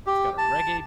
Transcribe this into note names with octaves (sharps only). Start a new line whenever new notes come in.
G4
A5